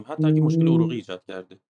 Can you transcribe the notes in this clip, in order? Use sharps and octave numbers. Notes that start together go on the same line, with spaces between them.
D#3
E3